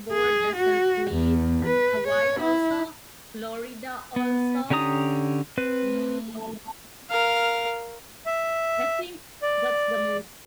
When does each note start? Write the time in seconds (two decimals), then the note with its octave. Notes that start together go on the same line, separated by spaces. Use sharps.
0.13 G#4
0.57 F#4
1.11 E2
1.66 B4
2.08 C#5
2.41 E4
4.16 B3
4.70 D3 C#4 G4 A#5 D#6
5.58 C4 B4
7.10 A#4 F5
8.26 E5
9.42 D5